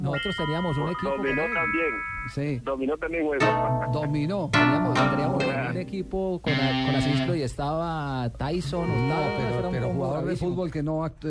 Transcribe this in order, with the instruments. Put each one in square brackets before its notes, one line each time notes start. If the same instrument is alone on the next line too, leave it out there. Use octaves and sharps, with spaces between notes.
[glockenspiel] F6 A#6 C7 E7 F#7 G7
B5 D#6
D#6 A6
G#6 A6 B6 C#7 D#7
E6 G#6 C#7
[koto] B2 A3 D#4 A4
F#3 D4 F4 E5
G3 A#3 C4
C5
[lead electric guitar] C3
[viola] F#4 A#4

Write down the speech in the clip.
Nosotros teníamos un equipo con Dominó él. también. Sí. Dominó también juego. Dominó. Teníamos, Ah, teníamos un equipo con, a- con Asislo y estaba Tyson, Hurtado. No, pero, era un pero jugador de fútbol que no...